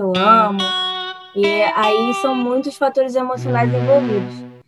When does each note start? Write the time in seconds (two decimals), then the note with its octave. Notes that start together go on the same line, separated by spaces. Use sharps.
0.16 F#3
0.60 F#4
1.44 E4
1.83 G4
3.32 B2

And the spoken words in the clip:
eu amo. E aí são muitos fatores emocionais envolvidos.